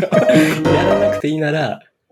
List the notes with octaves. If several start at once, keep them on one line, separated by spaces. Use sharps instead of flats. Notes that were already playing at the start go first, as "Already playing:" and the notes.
D#5
D#3
G1
D#5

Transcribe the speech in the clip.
やらなくていいなら、